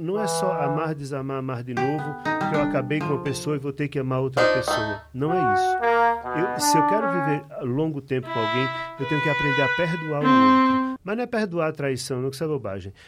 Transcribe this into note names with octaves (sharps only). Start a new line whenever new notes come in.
E3
G4
B3
D#4
G3
D4
F3
A5
F3 D4 D#4
A3 D#4
F#4
A#3
B2
D4
C#4
E4
B4
C4